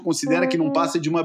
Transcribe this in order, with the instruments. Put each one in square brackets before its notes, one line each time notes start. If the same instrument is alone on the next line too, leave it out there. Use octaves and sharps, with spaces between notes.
[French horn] C4
C#4